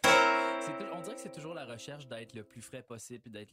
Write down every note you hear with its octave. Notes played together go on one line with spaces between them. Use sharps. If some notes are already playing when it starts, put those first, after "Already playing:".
C4 E4 A#4 C5 C#5